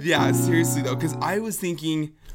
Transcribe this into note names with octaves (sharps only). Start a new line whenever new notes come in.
B1 C#4 F4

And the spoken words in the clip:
Yeah, seriously though, because I was thinking,